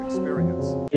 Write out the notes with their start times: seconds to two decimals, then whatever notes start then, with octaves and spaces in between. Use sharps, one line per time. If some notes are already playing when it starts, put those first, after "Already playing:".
Already playing: C4
0.14 F#3
0.37 F2
0.59 C#3